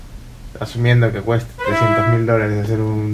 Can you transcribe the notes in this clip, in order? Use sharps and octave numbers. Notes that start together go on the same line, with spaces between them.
B4
C5
E4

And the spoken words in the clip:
Asumiendo que cueste 300 mil dólares hacer un.